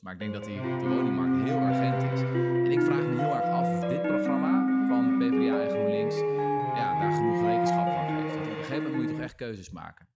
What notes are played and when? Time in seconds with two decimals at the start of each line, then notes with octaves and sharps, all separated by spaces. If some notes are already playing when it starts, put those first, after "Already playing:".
0.21 G#2 C5
0.42 C5
0.54 C3
0.64 F4
0.85 C3 C4
1.07 C4
1.17 C3
1.27 C4
1.49 F5
1.70 B4
1.92 B4
2.13 B4
2.35 F4
2.56 F4
2.77 D#3 D#4
2.98 B4
3.19 F5
3.40 F3 B4
3.62 B4
3.83 D5
4.04 G3 D#4
4.26 C4
4.47 C4
4.68 G#3 C4
4.89 C4
5.00 G3
5.10 C4
5.32 G3 G#4
5.53 D5
5.65 G3
5.75 G#4
5.95 D#3 G#4
6.17 G#4
6.27 D3
6.39 G#5
6.60 C3 G#5
6.81 G#5
6.91 D#3
7.02 F4
7.23 F3 F4
7.44 F5
7.66 G#5
7.87 D#3 C5
8.08 D#4
8.29 C5
8.51 C5
8.72 D#4
8.94 D#4